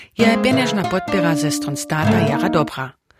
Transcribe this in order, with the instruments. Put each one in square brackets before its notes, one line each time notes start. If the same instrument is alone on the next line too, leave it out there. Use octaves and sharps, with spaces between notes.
[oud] G#3 A#3 C4
C#3 E3
F4
D4
G#2 C#3 A3
A#3 D#4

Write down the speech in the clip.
je pieniężna podpiera ze stron stata jara dobra.